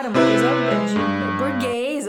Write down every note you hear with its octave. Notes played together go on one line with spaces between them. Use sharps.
C3 C4 E4 B4
G#3
G2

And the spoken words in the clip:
era uma coisa de burguês,